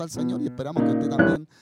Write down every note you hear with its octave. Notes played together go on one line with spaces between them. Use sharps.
B2
A#2 C#3 D#4
C2 F2 E3 E4 C#5 F#6